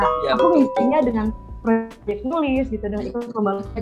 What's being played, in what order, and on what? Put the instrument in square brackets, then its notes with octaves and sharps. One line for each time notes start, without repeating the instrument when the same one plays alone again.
[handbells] B4 C#6 D#6 [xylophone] D#5
[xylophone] C5 [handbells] B5
[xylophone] C#5 G5